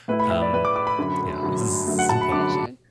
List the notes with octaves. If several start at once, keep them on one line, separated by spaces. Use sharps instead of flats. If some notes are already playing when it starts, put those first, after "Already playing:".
A2 A3 E4 B4
B5
E5
D5
A2 A3 E4 B4
D6
D6
B5
F#2 D3 F#3
F#2 D3 F#3
F#2 D3 F#3 A3
F#5
A5
B5
F#2 D3 F#3 A3 D6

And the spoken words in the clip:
Ähm, ja, es ist super Sehr cool. Schön.